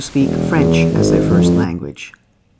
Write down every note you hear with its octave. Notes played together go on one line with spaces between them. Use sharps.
E1
E2
G#1
F2